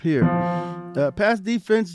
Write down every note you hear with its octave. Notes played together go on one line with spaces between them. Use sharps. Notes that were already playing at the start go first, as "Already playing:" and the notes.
F3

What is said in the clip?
here. Uh, pass defense,